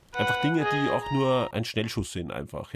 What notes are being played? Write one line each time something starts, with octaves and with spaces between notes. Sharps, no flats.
B4 F#5
G#4 D#5
A#5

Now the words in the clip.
Einfach Dinge, die auch nur ein Schnellschuss sind einfach.